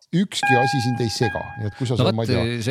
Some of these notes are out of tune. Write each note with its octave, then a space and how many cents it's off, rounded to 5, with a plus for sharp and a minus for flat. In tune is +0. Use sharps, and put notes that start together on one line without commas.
G#5 -45
G#5 -30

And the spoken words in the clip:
ükski asi sind ei sega, nii et kui sa no, seal, ma ei tea,